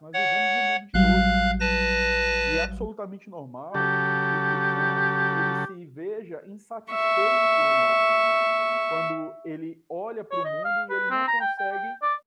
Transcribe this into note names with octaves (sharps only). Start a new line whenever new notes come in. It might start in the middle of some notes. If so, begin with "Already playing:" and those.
C#5 F#5
A1 F#3 G3 F5 F#6
B4 A5 A#6
C#3 F#3 G4 A4
E5 C#6
C#5
D#5
F5
B4
C4
A#5
G5
G5
G5
D5